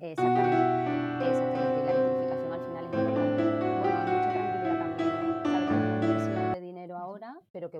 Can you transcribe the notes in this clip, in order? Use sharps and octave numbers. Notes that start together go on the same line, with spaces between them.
B2 F#4
G4
F#4
E4
D4
C4
C4
C4
A2 E3 C4
C4
D4
E4
F#4
G4
F#4
F#4
E4
E4
E4
D4
A2 E3 D4
E4
F#4